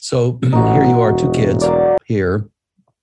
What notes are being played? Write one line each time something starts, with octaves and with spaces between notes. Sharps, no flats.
A1 D#4 F#4
E1
F#3 A#3 D5